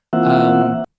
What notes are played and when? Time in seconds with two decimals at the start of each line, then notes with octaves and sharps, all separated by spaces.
0.13 E3 A#3 C4 F4 E5 F#5